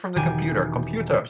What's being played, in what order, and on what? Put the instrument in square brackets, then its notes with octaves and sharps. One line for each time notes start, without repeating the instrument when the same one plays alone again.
[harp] E1 D#3 G4 G#4 G#5